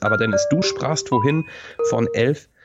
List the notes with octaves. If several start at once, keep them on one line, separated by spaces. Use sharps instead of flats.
F6
D5
G4
B5
D#7
A#4